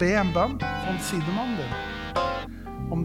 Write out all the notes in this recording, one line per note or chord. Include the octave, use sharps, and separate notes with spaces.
A4
D1 D#3 C4 D4 B4 F#5
A2 F#5
A#3 D#4
D#2 G4 B4
D3 C4 C#4 F4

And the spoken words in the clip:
be en bønn for sidemannen din. Om